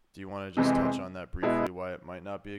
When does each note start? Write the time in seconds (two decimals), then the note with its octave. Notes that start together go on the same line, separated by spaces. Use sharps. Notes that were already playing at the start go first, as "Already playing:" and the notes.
0.57 F2 C3 E3 G#3 C4
1.43 B2 G#3 B3 E4 G#4